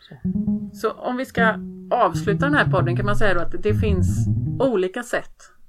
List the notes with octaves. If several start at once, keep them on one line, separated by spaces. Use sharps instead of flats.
F#3
G#3
G#3
F#3
D#3
E3
E3
D#3
C#3
B2
G#2
F#2
E2
F#2
G#2
A#2
G#2
B2
D#3